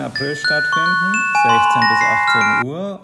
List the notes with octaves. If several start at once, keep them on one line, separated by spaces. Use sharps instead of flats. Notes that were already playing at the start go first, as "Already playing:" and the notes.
A6
F#6
C#6
F#6
E7
G#5
C6
B5
A#6
C7
F6
D7